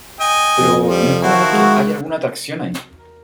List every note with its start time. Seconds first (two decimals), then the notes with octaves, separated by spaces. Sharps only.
0.20 D#5 G5 G#5
0.59 F2
0.88 F3 G3
1.23 D#3 F3 C4 E4 F#4
1.53 G#3